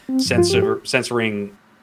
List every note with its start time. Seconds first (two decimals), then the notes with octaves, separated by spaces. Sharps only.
0.09 C4
0.26 G2 F3
0.38 F4
0.50 G4
0.62 G4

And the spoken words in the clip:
censor, censoring